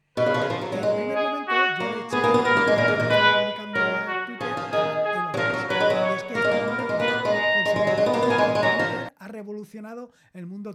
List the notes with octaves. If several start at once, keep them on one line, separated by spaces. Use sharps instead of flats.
B2 B4
C#3
F3
C#3
F3
F#3
F#3
G#3
G#4
F#4
A#3
B3 G#4
A#3
B3
B3 A#4
A#3
G#3
A#2 A#4
G#2
A#2
G#3 B4
F#3 A#4
F#4
F3 G#4
F3
D#3 G#4
G#4
F#3
F3 A#4
F#3
F#3 B4
G#3
F#3
C#5
A#3 A#4
G#3
A#3
B3 A#4
A#3
G#3
A#3 B4
B3
G#3
A#5
G#3
G#3
F#3
G#3
B3
A#3
B3
A#3 G#5
G#3
G#3
F#3 A#5
F3